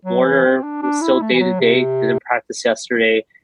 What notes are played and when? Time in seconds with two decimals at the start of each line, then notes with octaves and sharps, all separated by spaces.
0.05 F#3
0.24 E3
0.44 C4
0.63 D4
0.82 D4
1.01 E4
1.22 A3
1.33 E3
1.40 F#3
1.60 C3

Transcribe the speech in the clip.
Warner was still day to day. Didn't practice yesterday.